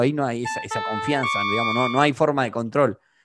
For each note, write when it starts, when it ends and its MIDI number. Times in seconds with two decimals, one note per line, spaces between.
0.45 0.62 81
0.71 1.20 69
0.71 1.06 88
1.23 1.96 85
1.23 2.05 86